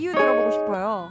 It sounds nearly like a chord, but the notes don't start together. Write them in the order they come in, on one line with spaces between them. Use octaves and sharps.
D#4 C#5 G#4